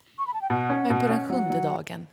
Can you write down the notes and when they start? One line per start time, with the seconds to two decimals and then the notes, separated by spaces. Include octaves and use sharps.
0.18 C#6
0.27 B5
0.34 A5
0.42 G5
0.50 B2 F#5
0.70 C#4
0.90 B2
1.10 C#4
1.29 F#3 F#5
1.50 F#3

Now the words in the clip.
Men på den sjunde dagen